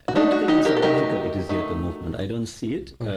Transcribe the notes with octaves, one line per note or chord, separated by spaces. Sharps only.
F#4
A3 D4 D#4
F#4
D#4 G4
G4 A#4
A4
F#3 A3 D#4 G4 A#4
F#3 A3 D#4